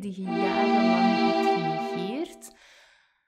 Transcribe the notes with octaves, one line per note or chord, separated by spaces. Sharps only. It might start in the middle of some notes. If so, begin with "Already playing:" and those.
A#3 E4 G4